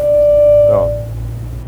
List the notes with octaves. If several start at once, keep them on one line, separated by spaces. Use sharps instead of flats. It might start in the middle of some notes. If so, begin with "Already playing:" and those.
Already playing: D5